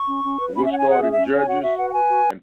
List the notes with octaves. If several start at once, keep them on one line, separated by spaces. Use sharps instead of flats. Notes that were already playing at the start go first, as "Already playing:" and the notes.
Already playing: C#6
C#4
C#4
B4
C#4 B5
E5
C#5 F#5
G#5
G#4 F#5
C#4 E5
C#4 E5
C#5 G#5
F#4 F#5
F#4 E5
B4 F#5
F#5
B4 G#5
F#4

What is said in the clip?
We'll start in Judges, and